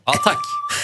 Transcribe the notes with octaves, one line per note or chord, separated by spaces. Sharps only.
D6